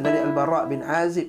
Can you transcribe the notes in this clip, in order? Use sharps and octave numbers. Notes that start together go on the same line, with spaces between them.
E4